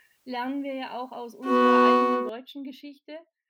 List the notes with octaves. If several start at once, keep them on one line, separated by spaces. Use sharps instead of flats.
B3 F#4